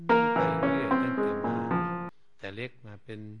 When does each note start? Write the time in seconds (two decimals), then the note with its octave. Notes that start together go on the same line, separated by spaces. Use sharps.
0.09 A#3 A#4
0.36 E3
0.63 C#4
0.91 C4
1.17 G#3
1.44 A#2
1.71 F3